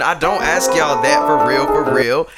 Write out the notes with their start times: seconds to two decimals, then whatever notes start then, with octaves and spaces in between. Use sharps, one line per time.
0.23 F#4
0.39 A#3
0.54 C4
0.68 B4
0.81 A4
1.07 D4
1.21 E5
1.40 A4
1.52 D#4
1.68 G#4
1.86 C3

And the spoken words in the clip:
I don't ask y'all that for real, for real.